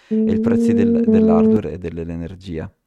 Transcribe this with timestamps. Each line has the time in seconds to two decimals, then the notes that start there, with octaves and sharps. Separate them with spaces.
0.11 A3
0.43 A#3
1.07 A3